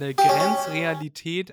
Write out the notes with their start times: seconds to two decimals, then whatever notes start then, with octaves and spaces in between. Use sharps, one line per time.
0.18 G4
0.29 C#4
0.40 C#4